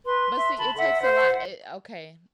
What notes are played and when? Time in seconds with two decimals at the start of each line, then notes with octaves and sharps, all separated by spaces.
0.06 B4 C6
0.37 E5
0.58 A5 B5
0.78 E5 F#5
1.02 C5